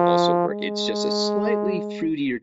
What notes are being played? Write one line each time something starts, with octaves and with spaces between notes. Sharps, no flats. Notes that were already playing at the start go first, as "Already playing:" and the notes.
Already playing: F3
G#3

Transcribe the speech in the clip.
also work. It's just a slightly fruitier